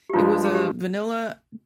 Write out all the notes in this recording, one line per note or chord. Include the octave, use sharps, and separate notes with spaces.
G4
G2 F3 G#3 F4
G#4
G4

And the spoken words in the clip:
it was a vanilla